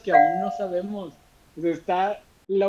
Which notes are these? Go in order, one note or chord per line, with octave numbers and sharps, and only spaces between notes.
D5 F5 F#5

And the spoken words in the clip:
que aún no sabemos. Está la